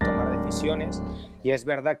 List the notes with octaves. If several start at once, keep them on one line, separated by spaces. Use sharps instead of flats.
D1 G#2 D4 A#4 A6 A#6